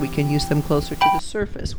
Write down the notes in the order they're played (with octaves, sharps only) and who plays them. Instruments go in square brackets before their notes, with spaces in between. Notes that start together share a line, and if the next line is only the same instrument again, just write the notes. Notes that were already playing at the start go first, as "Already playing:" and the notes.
Already playing: [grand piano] E3 C4 G4
[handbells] G5 B5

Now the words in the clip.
We can use them closer to the surface.